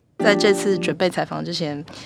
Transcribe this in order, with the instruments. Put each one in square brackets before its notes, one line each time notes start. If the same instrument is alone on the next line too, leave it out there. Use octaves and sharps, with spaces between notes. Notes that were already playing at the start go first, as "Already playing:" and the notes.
[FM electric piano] F3 A#3 F4 [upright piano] D4 G4
[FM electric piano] F3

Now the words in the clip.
在这次准备采访之前，